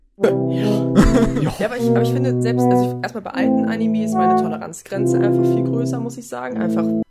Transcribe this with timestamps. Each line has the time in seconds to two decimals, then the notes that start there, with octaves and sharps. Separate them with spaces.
0.20 C3 E3 G3
0.60 G#3
1.00 A3
1.77 B2 A#3
2.56 B3
3.35 A2 E3 C4
4.14 F#4
4.92 C3 E3 F4
6.50 A2 E3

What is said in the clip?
Ja. ja, aber ich, aber ich finde selbst, also ich, erstmal bei alten Anime ist meine Toleranzgrenze einfach viel größer, muss ich sagen. Einfach,